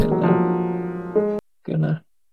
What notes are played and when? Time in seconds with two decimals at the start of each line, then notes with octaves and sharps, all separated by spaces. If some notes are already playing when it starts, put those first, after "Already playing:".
Already playing: G#3 A#3
0.11 F#3
0.23 F3
0.29 F#3
1.15 G#3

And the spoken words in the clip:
Sillä... Kyllä.